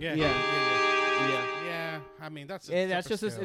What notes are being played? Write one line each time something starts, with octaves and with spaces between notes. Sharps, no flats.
D#4 G4 G#4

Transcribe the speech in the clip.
Yeah, yeah. yeah, yeah, yeah. Yeah, Yeah, I mean that's a yeah that's separate just his scale.